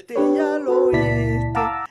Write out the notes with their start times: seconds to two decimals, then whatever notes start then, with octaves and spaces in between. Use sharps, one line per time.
0.16 D4 G4 B4 C#5
0.68 F#4 A4 B4
0.92 C#2 A#2 E4 D5 A5 B6
1.55 F5 F#5 A5 A#5 D6 E6